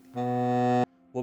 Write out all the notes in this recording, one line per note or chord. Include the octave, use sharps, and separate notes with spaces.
B2